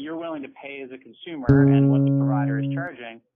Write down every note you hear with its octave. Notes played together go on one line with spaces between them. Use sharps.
C#3